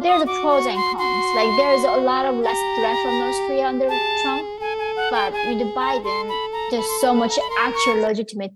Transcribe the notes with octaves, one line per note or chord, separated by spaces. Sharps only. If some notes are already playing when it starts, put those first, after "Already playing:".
Already playing: F4
D#6
F#4 D6
C#6
C6
F#4 C6
F#4
G4 A#5
G#4 A5
A4 G#5
G#5
F#5
G5
G#4 G#5
A#5
A4 C6
B5
A#5
A4 B5
C6
B5
B5
A#5
B5
A#4 C6
C#6